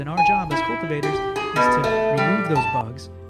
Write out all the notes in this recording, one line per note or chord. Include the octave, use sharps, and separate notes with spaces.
G#5
E4
G4
G#4
B2
A3
G3
A5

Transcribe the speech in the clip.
And our job as cultivators is to remove those bugs,